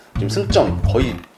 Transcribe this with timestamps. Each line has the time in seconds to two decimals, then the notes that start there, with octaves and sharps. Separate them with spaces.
0.15 A2
0.50 G2
0.67 F2
0.84 G2
1.01 F2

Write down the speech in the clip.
지금 승점 거의